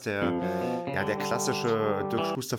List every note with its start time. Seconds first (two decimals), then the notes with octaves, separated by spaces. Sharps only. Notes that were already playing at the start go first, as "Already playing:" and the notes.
0.21 F2 F3
0.42 F#2
0.61 B2
0.87 C#3
1.00 D3 G3
1.20 D3
1.79 G3
2.18 E3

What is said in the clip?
der ja, der klassische Dirk Schuster